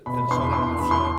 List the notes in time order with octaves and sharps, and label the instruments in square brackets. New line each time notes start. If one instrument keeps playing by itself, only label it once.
[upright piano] B2 B5
E2 C6
B5
E2 C6
E2 B5
C6